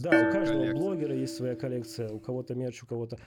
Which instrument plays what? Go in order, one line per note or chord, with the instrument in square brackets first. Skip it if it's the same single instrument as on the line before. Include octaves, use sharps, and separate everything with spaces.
[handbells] E4 D5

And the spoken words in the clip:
Да, у своя каждого коллекция. блогера есть своя коллекция, у кого-то мерч, у кого-то...